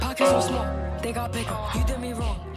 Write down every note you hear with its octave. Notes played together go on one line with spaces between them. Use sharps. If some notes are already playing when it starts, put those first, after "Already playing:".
F3 F#3 C4 C#5 D#5 E6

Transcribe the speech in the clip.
Pockets were small. They got bigger. You did me wrong.